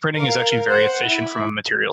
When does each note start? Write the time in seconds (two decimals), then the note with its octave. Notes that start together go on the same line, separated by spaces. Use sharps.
0.17 A#4 F5
0.69 C5 F#5
1.06 E4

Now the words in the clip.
printing is actually very efficient from a material